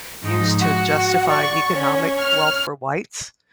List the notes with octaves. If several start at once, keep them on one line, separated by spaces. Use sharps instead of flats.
G#2 F3 D#4
F#4 F#5
D5 C#6
C#4 C#5
F6